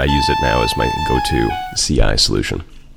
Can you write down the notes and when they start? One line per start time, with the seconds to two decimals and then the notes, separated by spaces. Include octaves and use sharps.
0.08 A5
0.79 A5
0.97 A5
1.15 G#5
1.33 G#5
1.50 F#5